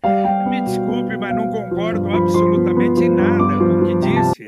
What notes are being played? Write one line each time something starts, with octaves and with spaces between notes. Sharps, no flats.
G3 F5
G3 G5
B3
B2
B3
B2
B2 F5
B2
F3
G2
F3 B5
F3 C6
B3
B3
F3
G2
B3 D6
F3
F3
C3
A5